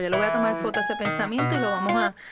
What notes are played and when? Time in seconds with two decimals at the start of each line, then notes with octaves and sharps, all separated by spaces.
0.13 E3
0.74 G#5
1.05 D#3
1.38 B2
1.54 F#4
1.89 F4